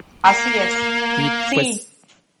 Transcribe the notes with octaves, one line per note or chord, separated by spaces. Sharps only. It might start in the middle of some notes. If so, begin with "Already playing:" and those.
A#3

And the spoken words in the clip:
así es. Y pues,